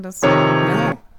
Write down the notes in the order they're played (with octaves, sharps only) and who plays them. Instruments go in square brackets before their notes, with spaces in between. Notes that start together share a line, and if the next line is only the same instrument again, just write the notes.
[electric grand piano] F2 C3 D#3 C#5